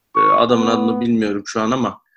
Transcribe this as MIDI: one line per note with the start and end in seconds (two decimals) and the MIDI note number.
0.16 0.43 85
0.49 1.02 59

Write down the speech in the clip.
e, adamın adını bilmiyorum şu an ama